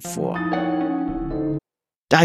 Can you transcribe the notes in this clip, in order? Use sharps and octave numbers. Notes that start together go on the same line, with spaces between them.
F3
D#4 E4 D#6 A6
C#5 F#5
C#4
D1 E4
D2 D#4 A4 C5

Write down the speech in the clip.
vor. Da